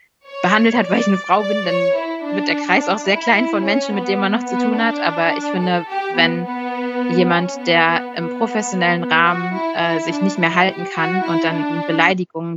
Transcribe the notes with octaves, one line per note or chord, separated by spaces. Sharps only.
C#5
D5
D5
C#5
E4
D4
E4
C#4
B3
B3
D4
A4
G4
B3
B3
C#4
B3
B3
B3
B3
F#4
E4
E4
D4
E4
G4
F#4
E4
D4